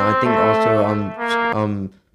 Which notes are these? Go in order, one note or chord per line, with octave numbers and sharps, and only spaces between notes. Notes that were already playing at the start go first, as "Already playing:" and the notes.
Already playing: C4
A3
A#3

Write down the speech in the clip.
I think also um um